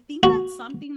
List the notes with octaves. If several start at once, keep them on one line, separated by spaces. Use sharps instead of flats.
F#4